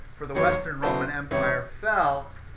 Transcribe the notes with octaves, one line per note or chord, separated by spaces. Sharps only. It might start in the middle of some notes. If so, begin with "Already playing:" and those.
E1 D#2 D#3 F#3 C#5
B2 F#3 B3 E4 A4 C5
C#2 C3 E3 C#5